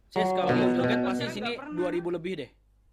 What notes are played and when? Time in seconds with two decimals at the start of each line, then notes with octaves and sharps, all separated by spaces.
0.16 F#3
0.49 B2
0.84 B2